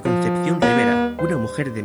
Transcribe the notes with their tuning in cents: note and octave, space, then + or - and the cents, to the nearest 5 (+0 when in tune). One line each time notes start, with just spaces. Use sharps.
F3 +15
A#3 +45
C5 -35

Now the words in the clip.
Concepción Rivera, una mujer de